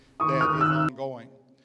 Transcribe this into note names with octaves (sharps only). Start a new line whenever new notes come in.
D#3 C#6 D#6
D#3 D#6 F6
D#3 E6 F#6